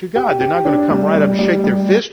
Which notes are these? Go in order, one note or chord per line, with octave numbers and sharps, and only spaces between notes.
G4
G4
D4
G3
G3
G3
G3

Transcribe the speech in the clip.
to God. They're not going to come right up and shake their fist